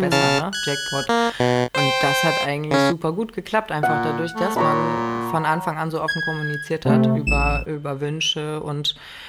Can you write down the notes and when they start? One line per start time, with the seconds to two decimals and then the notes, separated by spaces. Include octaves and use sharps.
0.12 C#3 A5 F6
0.53 F#6 G#6
1.09 A#3
1.40 B2
1.75 C5 G5
2.71 C#3 C#4
3.83 A#2 F#5
4.34 A3
4.56 A#2 C#5 A#5 B5
6.08 G#6
6.85 C3 A3
7.27 A1 E7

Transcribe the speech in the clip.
besser, ne? Jackpot. Und das hat eigentlich super gut geklappt, einfach dadurch, dass man von Anfang an so offen kommuniziert hat über, über Wünsche und